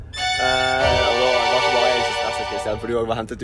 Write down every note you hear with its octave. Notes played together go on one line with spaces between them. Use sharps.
F#5 A6
G4 A#4 D5 F#5 A5 B5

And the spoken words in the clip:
Eh, og da var ikke bare jeg som stresset, Kristian, for du òg var hentet